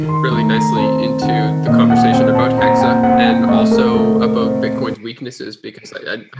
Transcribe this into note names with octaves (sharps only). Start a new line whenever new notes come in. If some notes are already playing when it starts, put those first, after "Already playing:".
Already playing: D#3
C6
A3 A#5
A#5
C4 A5
D#3 F#5
A#2 D#5
F#5
C4 G5
A5
C4 A#5
G5
C4 F#5
G5
A3 D#5
A#4
A3 A4
A#4
C4